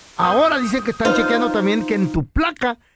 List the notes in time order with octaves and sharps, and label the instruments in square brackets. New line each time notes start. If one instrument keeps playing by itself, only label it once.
[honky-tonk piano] D#6 G6
[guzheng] D#4 F4 [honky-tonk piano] C5